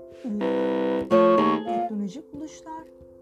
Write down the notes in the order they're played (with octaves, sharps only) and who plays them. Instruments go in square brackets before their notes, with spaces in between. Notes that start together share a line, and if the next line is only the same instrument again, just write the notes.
[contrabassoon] C2 [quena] B4
[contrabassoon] F3 [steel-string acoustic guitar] A3 C#5 [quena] C#6
[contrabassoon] D#2 [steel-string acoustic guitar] G#4
[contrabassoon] A#2 [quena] F5